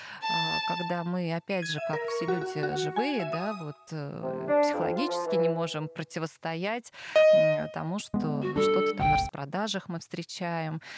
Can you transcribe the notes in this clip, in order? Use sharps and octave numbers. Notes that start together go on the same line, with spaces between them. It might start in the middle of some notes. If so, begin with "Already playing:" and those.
A5
D#7
G#6
E5
A#4
C#6
F#4
F#4
F#4
G#5
E5
D#6
C3
D4
F2
F4
F3
E3
D#5
G#3 B3
F#4
G3 D4 A4
F#1 B1 G5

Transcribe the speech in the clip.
а, когда мы, опять же, как все люди живые, да, вот э, психологически не можем противостоять тому, что что-то там на распродажах мы встречаем,